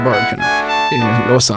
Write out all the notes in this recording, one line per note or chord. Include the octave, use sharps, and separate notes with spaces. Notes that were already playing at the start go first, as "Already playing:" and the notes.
Already playing: G#3 B3 E4
F#5
A3 D4 F#4 G#5
A5
B3 D4 F#4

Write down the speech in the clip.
bara kunna eh, lossa